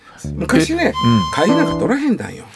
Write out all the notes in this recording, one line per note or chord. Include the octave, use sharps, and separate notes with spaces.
D2
C6
E3 D4